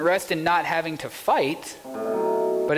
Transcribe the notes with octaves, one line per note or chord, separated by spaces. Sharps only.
C3
A2
B2
F#3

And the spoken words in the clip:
rest in not having to fight, but